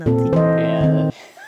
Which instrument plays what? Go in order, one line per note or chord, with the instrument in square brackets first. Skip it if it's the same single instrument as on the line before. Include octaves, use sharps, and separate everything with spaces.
[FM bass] A#2 [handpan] C4 A4
[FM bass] E3 [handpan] C5 D#5
[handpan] D#3 C4